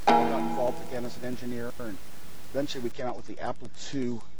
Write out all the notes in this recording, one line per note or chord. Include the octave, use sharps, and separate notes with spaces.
E3 A#3 G#5